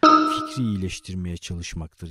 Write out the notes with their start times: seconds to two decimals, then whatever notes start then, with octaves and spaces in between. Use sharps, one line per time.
0.03 D#4 D#6 E6